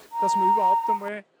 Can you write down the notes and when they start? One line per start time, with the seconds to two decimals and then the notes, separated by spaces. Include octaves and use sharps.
0.12 A#5